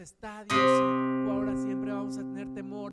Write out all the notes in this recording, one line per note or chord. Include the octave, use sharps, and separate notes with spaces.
C3 D#5